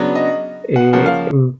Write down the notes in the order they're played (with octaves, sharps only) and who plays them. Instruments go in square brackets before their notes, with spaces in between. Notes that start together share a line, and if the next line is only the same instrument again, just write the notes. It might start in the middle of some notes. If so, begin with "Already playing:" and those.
Already playing: [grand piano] C#3 F#3 B3 D4
D#5
F#5
C#3 F3 A#3 C#4 F#5
F5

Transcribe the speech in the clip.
eh,